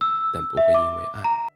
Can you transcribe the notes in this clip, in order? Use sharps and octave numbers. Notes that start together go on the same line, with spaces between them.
E6
E5
D6
A#5